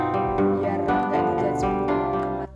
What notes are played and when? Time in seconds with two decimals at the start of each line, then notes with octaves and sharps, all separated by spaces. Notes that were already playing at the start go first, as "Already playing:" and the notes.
Already playing: B2 C4 D#4 F4
0.14 G3
0.38 G2
0.63 F3
0.88 G2 B3 D4
1.13 D3 F3
1.38 B2
1.63 G3
1.88 C3 D4 F4
2.13 G3